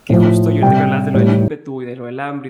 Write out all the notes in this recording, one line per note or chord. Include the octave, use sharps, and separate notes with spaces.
A2 F3
C3 G3 G5
A2 G3